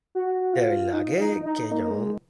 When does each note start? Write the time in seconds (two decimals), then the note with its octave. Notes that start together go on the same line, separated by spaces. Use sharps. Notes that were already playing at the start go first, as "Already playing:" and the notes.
0.15 F#4
0.53 F4
0.93 D#4
1.19 D#4
1.45 D#4
1.72 A#3
1.91 G#3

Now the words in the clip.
de verdad que, que yo no, o